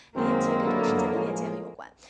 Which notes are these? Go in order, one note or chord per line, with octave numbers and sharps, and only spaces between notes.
F#2 D#3 G#3 A#3 C4
D3 F#3 B3 E4 A4
A2 F3 G#3 C#4